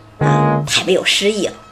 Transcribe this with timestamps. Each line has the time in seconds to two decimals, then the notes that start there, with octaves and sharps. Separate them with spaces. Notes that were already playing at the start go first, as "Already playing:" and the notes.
0.21 C#2 D3 G#3 A#3